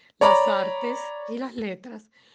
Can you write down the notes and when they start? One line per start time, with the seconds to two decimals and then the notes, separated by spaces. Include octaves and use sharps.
0.21 C#5 D5 A#5 B5